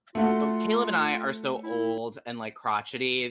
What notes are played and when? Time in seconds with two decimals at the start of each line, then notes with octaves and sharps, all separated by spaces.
0.15 A3 F4 F#4 A4
1.64 E4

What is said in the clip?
oh, Caleb and I are so old and like crotchety.